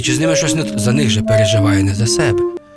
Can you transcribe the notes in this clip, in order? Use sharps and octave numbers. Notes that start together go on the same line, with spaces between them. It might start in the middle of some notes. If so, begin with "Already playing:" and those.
D#4
C#5
D#4
G#3
A3
E5
D4
G#3
F4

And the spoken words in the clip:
Чи з ними щось не за них же переживає, не за себе.